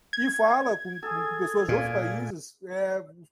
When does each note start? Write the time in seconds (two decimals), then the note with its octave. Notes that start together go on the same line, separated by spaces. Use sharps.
0.13 G#6
1.03 G#4 A4
1.69 A#2